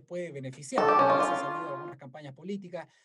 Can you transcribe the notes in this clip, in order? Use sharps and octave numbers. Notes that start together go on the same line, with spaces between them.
A4
G4
C#4
F4
F4